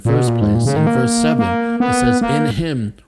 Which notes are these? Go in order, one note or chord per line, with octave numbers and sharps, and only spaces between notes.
A#2
B2
A#2
G#2
A#2
C#3
D#3
A#3
A#3
B3
A#3